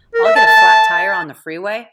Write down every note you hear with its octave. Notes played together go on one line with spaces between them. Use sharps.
A#4
E5
A5
A5